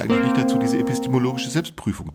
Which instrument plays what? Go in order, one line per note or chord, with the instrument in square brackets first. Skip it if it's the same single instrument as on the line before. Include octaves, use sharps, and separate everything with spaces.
[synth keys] A#3 C4